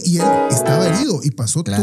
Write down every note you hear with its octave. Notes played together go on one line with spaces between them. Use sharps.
C#4 D#4 G#4 A#4 B4
B2 A3
E4 A4 G5
F2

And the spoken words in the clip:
Y él estaba herido y pasó Claro.